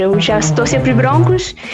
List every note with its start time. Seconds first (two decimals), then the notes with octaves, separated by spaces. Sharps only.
0.13 E3
0.27 E3
0.32 D#3
0.43 D#3
0.52 D3
0.71 C3
0.91 C3
1.11 B2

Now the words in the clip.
Eu já torcia para Broncos,